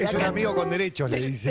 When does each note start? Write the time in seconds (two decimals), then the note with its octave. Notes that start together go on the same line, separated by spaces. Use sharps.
0.09 C5
0.15 F2 D3 F3 C#5
0.42 C5
0.51 G4
0.56 F#4